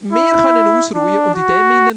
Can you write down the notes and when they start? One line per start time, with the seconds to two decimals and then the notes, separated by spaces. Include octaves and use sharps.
0.13 E4
0.94 D4
1.35 F#4